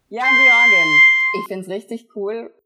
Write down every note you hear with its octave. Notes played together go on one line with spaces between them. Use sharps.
C6